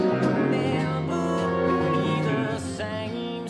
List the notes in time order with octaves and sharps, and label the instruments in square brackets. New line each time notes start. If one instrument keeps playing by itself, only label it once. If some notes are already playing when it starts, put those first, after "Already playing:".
Already playing: [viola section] F#3 A#3 D#4
[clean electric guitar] C3
C#3
D#3
[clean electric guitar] F3 [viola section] C4 F#4 A#4 C#5
[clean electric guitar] D#3
D#3
C#3
C3
C#3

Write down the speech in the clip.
will never be the same.